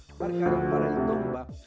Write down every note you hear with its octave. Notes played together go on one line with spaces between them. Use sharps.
F3
D2
A3
C3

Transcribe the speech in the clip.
marcaron para el Tomba,